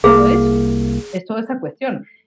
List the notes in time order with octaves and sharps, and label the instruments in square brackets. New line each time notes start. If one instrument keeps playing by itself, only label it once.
[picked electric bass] C2 A#3 [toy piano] G#4